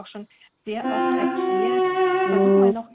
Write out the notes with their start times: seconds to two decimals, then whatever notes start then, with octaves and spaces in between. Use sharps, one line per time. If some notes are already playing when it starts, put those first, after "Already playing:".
0.81 C4 F4
1.36 F#4
2.27 G3